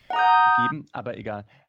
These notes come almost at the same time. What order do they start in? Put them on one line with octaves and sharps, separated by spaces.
F#5 A#5 D#6 G6